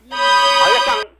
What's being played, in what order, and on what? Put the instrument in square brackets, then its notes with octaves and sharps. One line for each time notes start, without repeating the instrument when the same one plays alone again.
[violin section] C#5 B5 D#6 G6